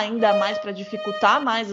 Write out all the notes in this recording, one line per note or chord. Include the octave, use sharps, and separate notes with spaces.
D#5
D#5